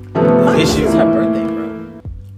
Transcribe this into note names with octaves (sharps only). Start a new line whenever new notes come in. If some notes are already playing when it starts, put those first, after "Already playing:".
C3 F3 A3 B3 C#4 A4
D2 A#2
E3 A3 A#3 E4